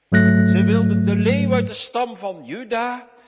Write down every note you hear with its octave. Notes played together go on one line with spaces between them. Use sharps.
G#2 F#3 A3 F#6 A#6